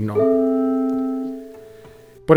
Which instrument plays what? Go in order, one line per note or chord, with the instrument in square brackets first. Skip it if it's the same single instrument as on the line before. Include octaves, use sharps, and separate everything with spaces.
[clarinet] C4 [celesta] G#4 A4 E5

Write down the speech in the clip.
no. Por